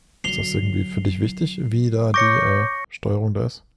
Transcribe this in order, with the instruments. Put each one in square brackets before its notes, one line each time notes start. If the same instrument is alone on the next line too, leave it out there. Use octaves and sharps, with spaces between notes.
[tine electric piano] B1 [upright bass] D3 F#3 [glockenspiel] C7 F7 G7
[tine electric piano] C#5 G6 [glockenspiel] C#6 A#6 C#7 [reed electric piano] D6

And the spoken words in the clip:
Ist das irgendwie für dich wichtig, wie da die äh, Steuerung da ist?